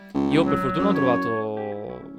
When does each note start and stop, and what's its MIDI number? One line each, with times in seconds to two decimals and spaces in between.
0.15 0.58 37
0.43 0.91 54
0.79 1.32 42
0.94 1.43 73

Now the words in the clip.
Io per fortuna ho trovato